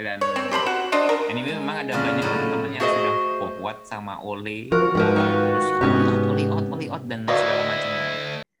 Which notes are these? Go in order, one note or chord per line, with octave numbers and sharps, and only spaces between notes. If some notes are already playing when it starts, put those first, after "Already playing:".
C#5
C4
G4 C5 A#5 B5
F#4
D4 C5 D#5
A#4
G#3
F2 C#3 D4 F4 F#5 A5
A2 F3 F#3 D#4
A3 F#4 G#4 C5 D#5
F3 F#4 A#4
G#2 F3 A#4 B4
D#3 F4 B4
G#2 C3 B3 C#4 G4
D2 E4 F#4 D5 D#5 F5